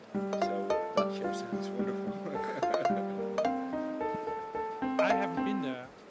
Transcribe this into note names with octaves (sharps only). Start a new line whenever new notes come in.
G3
D#5
F4 F5
A4 D#5
G3 D5
F4
G3
G3
G3
A4
F4 F5
D#5
G3 F5
A#3
D#5
C4 F5
D#4
A4
A4
A4
C4
D#5
A4 F5
C4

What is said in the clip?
so that show sounds wonderful. I haven't been there